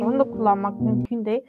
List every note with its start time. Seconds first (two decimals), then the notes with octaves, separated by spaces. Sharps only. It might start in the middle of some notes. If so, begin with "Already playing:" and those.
Already playing: A#3
0.34 G3
0.80 B2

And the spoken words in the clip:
Onu da kullanmak mümkün değil.